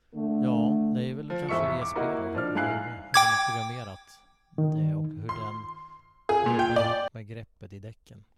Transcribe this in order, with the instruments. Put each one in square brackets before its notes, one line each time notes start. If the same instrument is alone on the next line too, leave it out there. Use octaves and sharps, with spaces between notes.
[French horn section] D3 A3
[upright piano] F3
G#1 E2 E5 C#6 C#7
D6
A#3 D#4 E4 F#4
F3 D4 F6
G#2 E4 F5 G#5 F#6 C7
[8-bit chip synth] G5 D6 G#6
[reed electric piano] D#3
[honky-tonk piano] C6
G#4
A#2
G5
D5